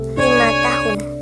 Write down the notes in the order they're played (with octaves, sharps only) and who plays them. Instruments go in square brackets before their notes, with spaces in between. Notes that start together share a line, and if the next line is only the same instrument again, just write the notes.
[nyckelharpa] C#5 G#5